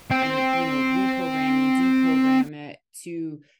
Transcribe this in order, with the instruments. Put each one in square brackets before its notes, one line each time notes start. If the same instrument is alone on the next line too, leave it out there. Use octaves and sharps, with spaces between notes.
[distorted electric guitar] C4 G5